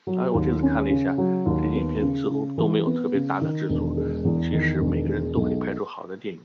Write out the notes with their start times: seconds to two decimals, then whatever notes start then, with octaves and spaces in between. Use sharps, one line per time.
0.07 F#3
0.34 D#2
0.63 C#4
0.90 C#3
1.18 F#3
1.46 D#2
1.74 B3
2.02 C#3
2.30 C#3
2.58 E3
2.86 B3
3.14 C#3
3.41 D#3
3.69 E1
3.97 G#3
4.25 E2
4.53 D#3
4.81 E1
5.09 G#3
5.37 B1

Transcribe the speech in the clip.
啊，我这次看了一下，这些影片似乎都没有特别大的制作，其实每个人都可以拍出好的电影。